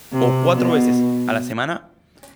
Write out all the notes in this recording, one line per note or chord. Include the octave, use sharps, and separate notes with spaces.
C3
B2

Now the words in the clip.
o cuatro veces a la semana.